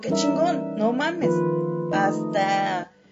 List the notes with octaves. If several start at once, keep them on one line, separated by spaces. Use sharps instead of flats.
E3 G3 C#4 D#4 A#4 E5
D#3 F3 A#3 F4 B4
A3 D#4 D#5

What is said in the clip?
qué chingón, no mames. Hasta